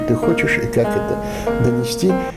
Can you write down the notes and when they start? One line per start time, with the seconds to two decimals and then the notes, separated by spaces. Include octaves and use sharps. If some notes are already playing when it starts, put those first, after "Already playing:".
Already playing: D#4
0.23 A#3
0.84 G#3
1.47 A#3
2.09 C4